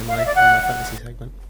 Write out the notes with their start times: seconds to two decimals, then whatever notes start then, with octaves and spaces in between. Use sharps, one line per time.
0.08 F5
0.17 E5
0.26 D5
0.35 F#5